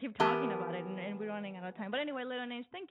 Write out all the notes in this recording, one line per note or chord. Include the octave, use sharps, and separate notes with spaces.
E3 B3 G4 A#4 A5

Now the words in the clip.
keep talking about it, and, and we're running out of time. But anyway, Little Names, thank